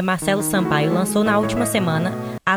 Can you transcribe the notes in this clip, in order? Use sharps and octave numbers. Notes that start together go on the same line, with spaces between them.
D#3
D#3
A3 E4
F#4
D#3 A4
C#5
G#3
G#3
A2 D#5
A2 C#5
E5
A3 D#5
B2
A3
B2